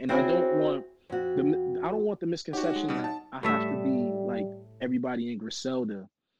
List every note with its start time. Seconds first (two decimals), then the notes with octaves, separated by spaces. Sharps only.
0.09 C4 E4 F#4 G#4 C5 C#5
1.10 F2 F#4
2.53 D#4 F#4 G4 C#5 F#5
2.76 G#3
2.88 B2 G3
3.04 A5
3.43 A2 G3 A3 E5